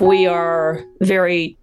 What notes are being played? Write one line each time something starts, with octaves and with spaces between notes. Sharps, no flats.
F#4 G#5